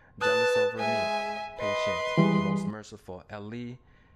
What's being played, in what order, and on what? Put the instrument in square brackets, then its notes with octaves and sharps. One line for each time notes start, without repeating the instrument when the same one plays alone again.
[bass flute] B4 [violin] A5 [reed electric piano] D#6 F#6
[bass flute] G#3 [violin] E5 G#5
[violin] B4 C6 [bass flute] D#5
[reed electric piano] E3 G3 [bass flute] G#3